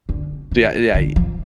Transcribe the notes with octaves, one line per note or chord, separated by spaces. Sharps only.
D3
D#3
D3
F3